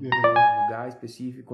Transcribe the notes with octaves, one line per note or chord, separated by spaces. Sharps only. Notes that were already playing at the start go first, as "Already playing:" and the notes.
A#5
D5
G#5